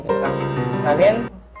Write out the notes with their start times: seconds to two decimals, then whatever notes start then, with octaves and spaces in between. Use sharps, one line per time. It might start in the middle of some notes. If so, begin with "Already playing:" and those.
0.09 G3 A#4 C5
0.25 C#2
0.40 C#2
0.56 B2
0.73 G3
0.89 C#2